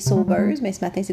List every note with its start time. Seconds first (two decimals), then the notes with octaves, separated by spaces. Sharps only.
0.06 C3
0.16 G#3
0.28 G3
0.38 G#3